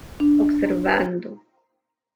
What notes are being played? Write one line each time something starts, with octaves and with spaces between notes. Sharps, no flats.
D4